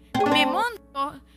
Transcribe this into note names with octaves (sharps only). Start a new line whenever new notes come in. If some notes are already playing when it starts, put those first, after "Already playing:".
C4
G#4
D4
C4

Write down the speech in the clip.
Me monto.